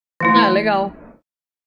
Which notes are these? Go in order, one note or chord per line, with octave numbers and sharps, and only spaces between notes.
E3 A3 E4